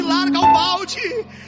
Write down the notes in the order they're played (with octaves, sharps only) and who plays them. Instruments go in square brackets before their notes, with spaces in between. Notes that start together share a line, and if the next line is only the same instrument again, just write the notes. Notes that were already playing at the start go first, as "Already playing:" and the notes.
Already playing: [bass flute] C#4
[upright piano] A5